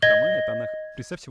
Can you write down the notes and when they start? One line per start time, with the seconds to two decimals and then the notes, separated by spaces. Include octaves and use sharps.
0.02 D#5 G#6 A#6 G7